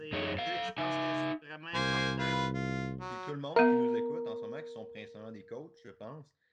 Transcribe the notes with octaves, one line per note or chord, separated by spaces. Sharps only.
F#2 D#4 G#4 C#5
A4 F5
D#4 E5 G#5
C2 A#3 C5 G#5
F4 B4
F4
F#3
B3 A#4 E5